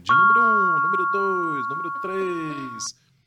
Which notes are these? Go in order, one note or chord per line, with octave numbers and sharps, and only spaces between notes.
C#6 F6